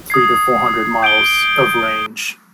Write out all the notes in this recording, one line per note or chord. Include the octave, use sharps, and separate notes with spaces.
D#6 G#6 C7
G6 D7 G7